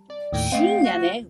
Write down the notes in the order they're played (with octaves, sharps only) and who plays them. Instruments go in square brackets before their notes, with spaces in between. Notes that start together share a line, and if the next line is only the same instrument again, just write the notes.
[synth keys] D5
[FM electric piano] D#2 A2 [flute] G5
[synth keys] A3 D#5 F#5 [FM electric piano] C4 [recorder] F5
[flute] F#4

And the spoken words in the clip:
tinha, né?